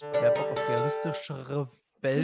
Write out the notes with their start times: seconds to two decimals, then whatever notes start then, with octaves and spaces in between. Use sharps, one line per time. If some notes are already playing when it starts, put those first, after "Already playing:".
Already playing: D3
0.14 G3 D4
0.35 D3 D#4
0.56 G3 A4
0.77 G3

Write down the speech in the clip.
mehr Bock auf realistischere Welten.